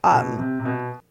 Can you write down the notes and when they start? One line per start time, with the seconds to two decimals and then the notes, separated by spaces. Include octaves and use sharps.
0.11 B2
0.37 C3
0.59 C3
0.65 B2